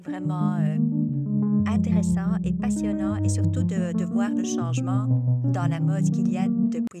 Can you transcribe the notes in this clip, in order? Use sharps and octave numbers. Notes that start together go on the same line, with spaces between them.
D4
D#3
G#3
D#3
A#3
D4
C#3
G#3
G#3
F#2
F3
F3
C#2
G3
C#2
G#3
D#4
D#4
G2
G2
E3
F3
A3
A3
A#3
D4
F#4
B2
C4
B2
B2
B2
C#4
D#3
D#3
F#3
A#3
G3
A#3
A3